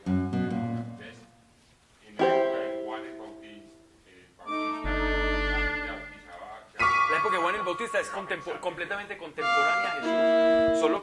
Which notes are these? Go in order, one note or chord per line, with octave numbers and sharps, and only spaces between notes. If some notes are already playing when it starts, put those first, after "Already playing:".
F#2
B2
A#2
E4 G4 C5
A3 D#4 D6
G1 D4
C#6 D6 F6 B6 D#7
F5 D6
A#3 E4